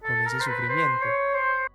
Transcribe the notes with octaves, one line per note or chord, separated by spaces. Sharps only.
A4
A#4
C5
B4
C5
C#5
C5